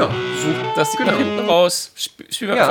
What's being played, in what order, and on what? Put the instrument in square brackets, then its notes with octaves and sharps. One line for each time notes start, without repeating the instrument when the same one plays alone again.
[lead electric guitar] B1 F#4
A4
G#3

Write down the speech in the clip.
Ja, so. Das genau. nach hinten raus, spielen wir ja.